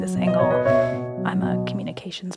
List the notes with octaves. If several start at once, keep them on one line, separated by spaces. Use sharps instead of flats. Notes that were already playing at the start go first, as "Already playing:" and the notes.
Already playing: F#3
B2
D#5
B2 C#5
B4 D#5
B2 C#5 E5
B2
F#3
B2